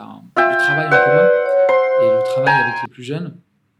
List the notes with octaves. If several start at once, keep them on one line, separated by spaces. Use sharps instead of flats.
F4 E5 G5
B4 C5 D5 F#5
C#5
C5 C6
G5 G#5 A#5